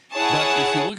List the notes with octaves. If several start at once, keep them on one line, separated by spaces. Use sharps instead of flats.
E4 G#4 C#5 F#5 A5